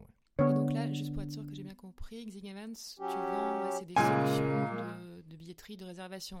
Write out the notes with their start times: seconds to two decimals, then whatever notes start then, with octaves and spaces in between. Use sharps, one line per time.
0.39 D3 B3 C#5
2.99 F#3 C#4 G4
3.96 A#2 C#3 G#3 A#3 G#5